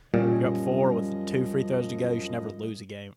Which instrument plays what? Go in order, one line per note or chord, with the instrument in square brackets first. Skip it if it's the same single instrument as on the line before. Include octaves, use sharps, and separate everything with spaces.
[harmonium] F#2 F3 D#5 [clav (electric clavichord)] A#2 [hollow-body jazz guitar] G3 C#4